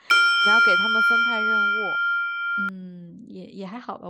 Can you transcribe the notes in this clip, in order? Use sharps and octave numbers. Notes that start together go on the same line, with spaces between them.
F6 D7